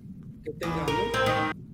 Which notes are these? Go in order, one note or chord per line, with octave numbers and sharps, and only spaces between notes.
E2
A#4
C4
D#3